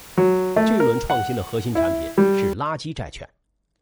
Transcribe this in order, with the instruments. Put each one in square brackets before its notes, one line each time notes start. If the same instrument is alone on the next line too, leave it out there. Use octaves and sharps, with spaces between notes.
[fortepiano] F#3
A3
A#4
F#5
E4
G3